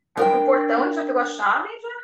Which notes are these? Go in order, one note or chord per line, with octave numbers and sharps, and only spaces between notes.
D4 A#4 G5